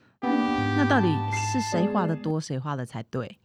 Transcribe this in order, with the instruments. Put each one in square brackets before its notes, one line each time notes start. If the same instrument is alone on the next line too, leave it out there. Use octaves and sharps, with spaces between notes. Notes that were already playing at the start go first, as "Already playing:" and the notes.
[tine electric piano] A#3 [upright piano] B3 D4 [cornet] G4
[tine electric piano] G#2
[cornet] A5
[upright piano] C7 E7
[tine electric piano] G#3 B3 D5 [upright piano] G#4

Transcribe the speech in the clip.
嗯，那到底是谁画的多，谁画的才对？